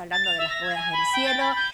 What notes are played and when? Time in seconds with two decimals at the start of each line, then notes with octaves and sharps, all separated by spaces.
0.12 A6
0.25 F7
0.38 E5
0.50 A#6
0.63 G#6
0.75 G#5
0.93 B5
1.13 G5
1.26 A6
1.40 B5
1.55 G6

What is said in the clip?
hablando de las ruedas del cielo,